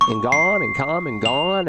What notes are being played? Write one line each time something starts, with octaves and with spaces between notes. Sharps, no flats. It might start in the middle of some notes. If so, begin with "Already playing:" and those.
C#6
C7
F7